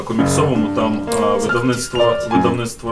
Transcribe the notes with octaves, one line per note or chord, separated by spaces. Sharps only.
F#1 C#3
G2
A#3
F6
D5 F7
F#2 G#5